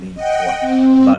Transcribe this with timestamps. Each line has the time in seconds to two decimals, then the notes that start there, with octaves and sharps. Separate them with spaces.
0.14 D#5 F#5 G5
0.61 C4